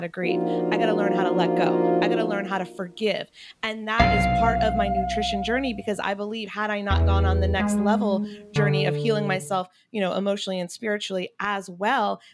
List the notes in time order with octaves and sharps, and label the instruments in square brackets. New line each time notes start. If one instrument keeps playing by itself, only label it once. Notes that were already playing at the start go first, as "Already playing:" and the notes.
[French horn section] F3 A#3 D4 D#4 F4 F#4
[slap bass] B1 G2 C3 [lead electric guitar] F5
[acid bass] E2
G#3
D3